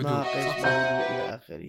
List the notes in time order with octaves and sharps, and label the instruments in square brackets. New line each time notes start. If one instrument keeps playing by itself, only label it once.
[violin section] F#4 D#5 E5
[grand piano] C5 E5 G6 [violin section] F#5 G#5 A#5
[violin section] G4 B4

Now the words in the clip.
بتناقش صح، صح. بهدوء إلى آخره.